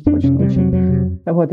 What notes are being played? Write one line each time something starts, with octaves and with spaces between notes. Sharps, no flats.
F2 D4
C3 C#4
C3 G3
F2 F#3
F2 F#3
C3